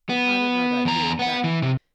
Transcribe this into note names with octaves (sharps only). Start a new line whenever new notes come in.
B3
E2 A#5
B3 F#5
E3
C3